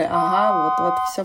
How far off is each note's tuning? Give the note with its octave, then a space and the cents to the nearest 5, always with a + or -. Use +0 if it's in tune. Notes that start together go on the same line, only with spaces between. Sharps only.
F#5 +20 C6 -20 D#6 +0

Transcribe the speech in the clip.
ага, вот, вот все